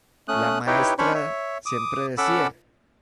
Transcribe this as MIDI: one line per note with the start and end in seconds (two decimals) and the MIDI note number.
0.28 0.59 57
0.28 0.59 61
0.28 0.59 87
0.28 0.59 90
0.67 0.94 63
0.67 0.94 64
0.67 0.94 67
0.67 0.94 71
0.67 0.94 73
0.67 0.94 79
0.99 1.13 61
0.99 1.13 62
0.99 1.13 72
0.99 1.13 73
0.99 1.13 83
0.99 1.13 85
1.14 1.58 73
1.14 1.58 76
1.66 2.06 86
1.66 2.06 87
2.18 2.47 61
2.18 2.47 69
2.18 2.47 78
2.18 2.47 83
2.18 2.47 86
2.18 2.47 88